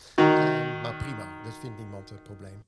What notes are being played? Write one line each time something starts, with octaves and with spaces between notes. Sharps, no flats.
D#3 D#4 F#4